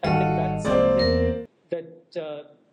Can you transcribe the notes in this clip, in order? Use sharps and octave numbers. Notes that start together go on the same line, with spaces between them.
G#1 D#3 G3 F#4 A4 D#5 F5
C2 F3 G#3 A#3 C4 D5
E2 A#4